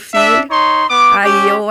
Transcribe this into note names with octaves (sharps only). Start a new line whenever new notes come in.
D4 E5
D#4 C#5 C6
B3 D6
C#4 G4